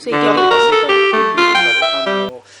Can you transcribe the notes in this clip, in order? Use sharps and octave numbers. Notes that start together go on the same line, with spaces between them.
D3
F#4
A#4
A4
G4
A3
F4
G5
E5
G3